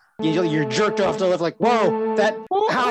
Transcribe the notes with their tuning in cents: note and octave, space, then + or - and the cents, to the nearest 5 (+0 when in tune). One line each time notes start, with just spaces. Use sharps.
A3 -20
A3 +5